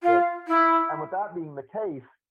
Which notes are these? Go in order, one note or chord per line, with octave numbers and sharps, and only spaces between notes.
F4
E4